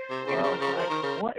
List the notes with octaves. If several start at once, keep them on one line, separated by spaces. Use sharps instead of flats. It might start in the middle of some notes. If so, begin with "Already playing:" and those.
Already playing: C5
C3
C#3
C#3 A#4
C#3
F3
D#3
C#3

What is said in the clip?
it was right. like, "What